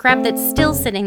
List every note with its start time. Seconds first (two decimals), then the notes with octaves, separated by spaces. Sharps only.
0.09 A3 C4
0.58 F1 C#3 C#4